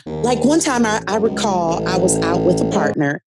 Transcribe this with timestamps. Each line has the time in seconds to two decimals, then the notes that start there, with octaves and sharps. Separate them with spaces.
0.06 D#2
0.69 A1
1.08 F#2
1.24 C#2
1.67 A1
2.72 G#2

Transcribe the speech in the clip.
like one time I, I recall I was out with a partner